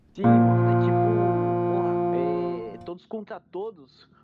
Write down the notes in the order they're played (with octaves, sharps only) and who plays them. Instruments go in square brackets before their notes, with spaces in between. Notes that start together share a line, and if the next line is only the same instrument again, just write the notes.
[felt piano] A#2 [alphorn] F3